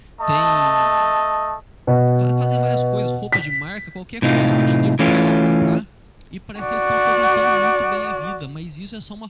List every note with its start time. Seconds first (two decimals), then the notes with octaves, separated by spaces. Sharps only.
0.21 A3 D#5 A5
1.87 B2
3.32 B6
4.22 A2 C3 D#4 F4
4.99 E3 A3 C#4 F4
6.60 F#4 D5